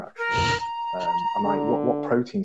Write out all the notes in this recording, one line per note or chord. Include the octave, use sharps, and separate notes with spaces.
A#4
A#5
D3